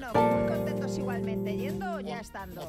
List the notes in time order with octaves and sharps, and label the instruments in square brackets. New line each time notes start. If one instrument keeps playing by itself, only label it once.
[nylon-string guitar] A#2 F3 A4 [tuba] G3 [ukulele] A#4 D5 A5